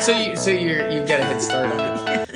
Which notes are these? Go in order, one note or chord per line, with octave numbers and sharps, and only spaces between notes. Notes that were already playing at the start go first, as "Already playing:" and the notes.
Already playing: B1 A3
E5
B1
A3
A5
A2 F#5
F#5
A2
E5
A3 F#5